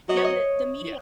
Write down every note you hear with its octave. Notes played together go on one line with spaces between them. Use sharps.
F#3 D#5
C#5
D#5